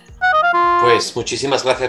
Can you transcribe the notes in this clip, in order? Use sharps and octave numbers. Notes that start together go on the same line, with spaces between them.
F#5
D#5
F5
F4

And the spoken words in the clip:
Pues muchísimas gracias.